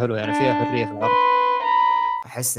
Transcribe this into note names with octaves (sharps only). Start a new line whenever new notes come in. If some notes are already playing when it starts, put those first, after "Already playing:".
D4 A5
B4 C6
A#5 B5